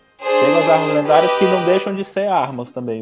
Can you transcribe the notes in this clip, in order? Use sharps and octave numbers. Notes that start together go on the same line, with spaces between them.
D4 G#4 C5
G4 B4 D#5